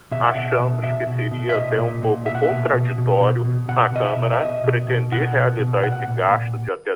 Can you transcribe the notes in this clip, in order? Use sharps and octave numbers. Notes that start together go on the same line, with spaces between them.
B2 E5
F#5
B2 E5
B2
B2 E5
B2
B2
E5
A#2 D#5
A#2
A#2
B2 E5
F#5
E5
B2
B2
B2
B2
B2
B2 F#5
B2 D#5
E5
B2
E5
B2 D#5
B2
B2
B2 F#5
B2
B2
A#2 F#5
A#2
A#2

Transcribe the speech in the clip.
achamos que seria até um pouco contraditório a Câmara pretender realizar esse gasto de até